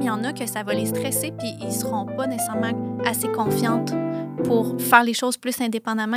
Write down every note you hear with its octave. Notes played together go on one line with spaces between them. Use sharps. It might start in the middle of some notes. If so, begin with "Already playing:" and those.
Already playing: B2 G3 B3
A2 E3 A3 C5
B4
C5
E5
A2 G3 B3 D5
C5
D5
E5
F5
A2 G3 B3 E5
B4
A4
D3 G3 B3 G4
E4
E4
C3 F3 B3